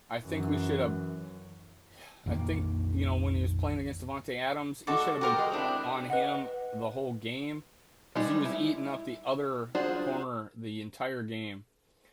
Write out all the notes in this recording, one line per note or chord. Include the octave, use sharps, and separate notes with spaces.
F#2 E3
A#1 F2 D#3 A#3
G#2 F#4 A4 D5
F#4 G4 A#4 C5 G5
G#3
C4 D4 E4
B4 D#5 F#5
G3 G#3 D#4
E4
D4 F4 F#4 G#4 C5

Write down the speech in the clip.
I think we should have. I think, you know, when he was playing against Davante Adams, he should have been on him the whole game because he was eating up the other corner the entire game.